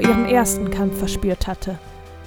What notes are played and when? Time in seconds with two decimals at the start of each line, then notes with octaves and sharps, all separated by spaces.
0.04 G3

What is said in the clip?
ihrem ersten Kampf verspürt hatte.